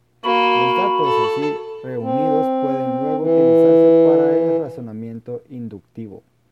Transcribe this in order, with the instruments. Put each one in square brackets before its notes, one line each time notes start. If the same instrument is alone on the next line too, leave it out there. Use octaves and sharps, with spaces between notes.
[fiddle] A#3 [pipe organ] F#4 B5
[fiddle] A4
[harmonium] C4
E3